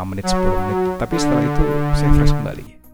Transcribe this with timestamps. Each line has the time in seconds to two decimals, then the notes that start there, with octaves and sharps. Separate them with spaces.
0.23 F#3
1.11 D3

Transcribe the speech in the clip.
menit 10 menit. Tapi setelah itu saya fresh kembali